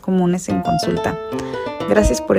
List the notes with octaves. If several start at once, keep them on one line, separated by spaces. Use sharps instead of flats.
F3
F5
A3
A4
C3
B4
D4
E3
D#4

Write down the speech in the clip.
comunes en consulta. Gracias por